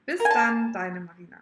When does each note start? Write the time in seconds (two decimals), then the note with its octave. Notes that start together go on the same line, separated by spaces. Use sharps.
0.20 A#4
0.25 G#5
0.31 A5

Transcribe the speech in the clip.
Bis dann, deine Marina.